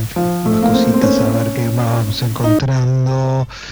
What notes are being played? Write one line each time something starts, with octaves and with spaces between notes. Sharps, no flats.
F3
A3
A#3
C4
C4
C#4
D#4